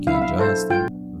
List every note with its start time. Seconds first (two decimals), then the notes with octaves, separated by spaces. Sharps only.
0.07 E4 F5
0.15 E5
0.22 F5
0.39 A4 C5
0.70 F4 G5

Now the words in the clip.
که اینجا هستین